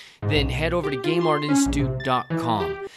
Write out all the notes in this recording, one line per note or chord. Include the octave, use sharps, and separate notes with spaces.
G#2
B1
G4
F4
C6
C#4
A#1
C3
A6
E3
G4